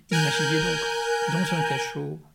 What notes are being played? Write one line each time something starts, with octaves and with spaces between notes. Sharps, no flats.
A#4 G#5 F#6 G6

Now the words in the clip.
Imaginez donc, dans un cachot,